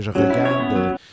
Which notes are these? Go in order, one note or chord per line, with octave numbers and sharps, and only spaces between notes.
F#3 C#4
E4
C#5
B3
F#3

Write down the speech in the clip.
je regarde euh,